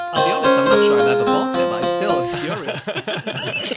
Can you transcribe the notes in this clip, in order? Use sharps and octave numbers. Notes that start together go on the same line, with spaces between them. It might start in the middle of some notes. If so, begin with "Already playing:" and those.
Already playing: F4
D#3 C5
C#4 C5
C5
G#3 A#4
F4
C4
F3
F3
F4